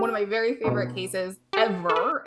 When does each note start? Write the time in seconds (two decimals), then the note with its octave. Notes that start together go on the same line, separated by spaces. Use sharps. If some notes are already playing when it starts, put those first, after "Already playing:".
Already playing: G4
0.64 B2 A3 C4 D#4
1.53 G4
1.57 A4
1.90 A4
1.96 B4